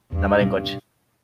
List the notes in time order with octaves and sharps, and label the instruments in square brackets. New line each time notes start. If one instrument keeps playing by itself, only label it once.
[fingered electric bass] E2 [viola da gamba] G2
[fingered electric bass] B2 G3 C#4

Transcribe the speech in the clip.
la mar en coche.